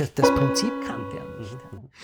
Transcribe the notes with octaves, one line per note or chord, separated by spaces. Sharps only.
C#4 B4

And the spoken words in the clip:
Das, das Prinzip kannte er nicht. Mhm.